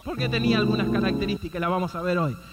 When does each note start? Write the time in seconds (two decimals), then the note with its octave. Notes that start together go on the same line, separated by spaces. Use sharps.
0.17 C2
0.40 A#2 F3 G#3
0.62 C2
0.84 A#2 F3 G#3
1.07 C#3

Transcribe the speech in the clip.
Porque tenía algunas características, las vamos a ver hoy.